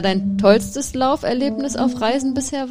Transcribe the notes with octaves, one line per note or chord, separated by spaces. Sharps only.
G#3
G3
A#3
A3
A#3
B3
C4